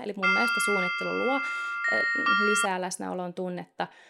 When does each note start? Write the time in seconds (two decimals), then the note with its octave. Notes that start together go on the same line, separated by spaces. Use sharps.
0.23 D6 F6 C7 E7
1.84 A#6
2.26 D6 F6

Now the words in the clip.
Eli mun mielestä suunnittelu luo lisää läsnäolon tunnetta,